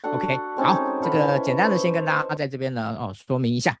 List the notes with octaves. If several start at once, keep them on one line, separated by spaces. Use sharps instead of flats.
D4 F#4 A4 F#5
G#3 C4 C#4 D#4
A4 F5 B5
E3
C5 C#5 D#5 E5